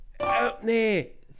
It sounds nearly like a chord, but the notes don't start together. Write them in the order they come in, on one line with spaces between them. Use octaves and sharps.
D5 D6 G5 C#6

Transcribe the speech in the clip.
Äh, nee,